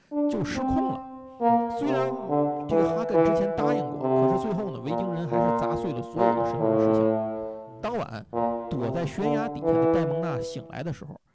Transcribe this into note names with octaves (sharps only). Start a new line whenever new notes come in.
D4
C4
A#3
C3
D3
E3
E3
D3
C3
A#2
A#2
A#2
A2
A#2
C3
D3
E3